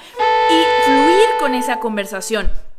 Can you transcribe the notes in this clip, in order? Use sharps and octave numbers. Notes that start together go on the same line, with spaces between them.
A4 B4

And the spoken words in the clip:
y fluir con esa conversación.